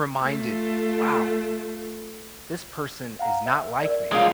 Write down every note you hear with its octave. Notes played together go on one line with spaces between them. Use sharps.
A3 F4
F5 F#5 A#5
E5
A#4 D5
G#3 F4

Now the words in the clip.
reminded wow, this person is not like me.